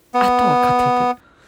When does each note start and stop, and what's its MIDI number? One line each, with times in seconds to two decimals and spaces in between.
0.14 1.11 59